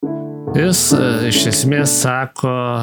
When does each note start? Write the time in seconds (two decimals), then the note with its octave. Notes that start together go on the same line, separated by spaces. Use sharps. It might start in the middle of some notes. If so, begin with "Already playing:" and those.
0.03 D3 A3 E4
0.47 E2 B2 A3
0.90 G#2 G#3 D4
1.34 D3 G#3 C#4 E4
1.78 B2 A3 D4